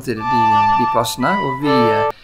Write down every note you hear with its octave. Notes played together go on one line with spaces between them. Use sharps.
A5 D6
B5
A4 D5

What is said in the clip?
til de, de plassene. Og vi,